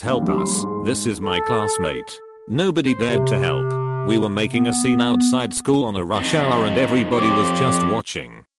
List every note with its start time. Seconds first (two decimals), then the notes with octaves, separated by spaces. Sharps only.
0.06 D#2
0.22 G3
0.38 C6
0.55 G#2
1.21 A4
2.86 C5
3.07 C3
4.53 B3
6.15 F2 D#3
7.12 F2 G4 C5 C#5 D6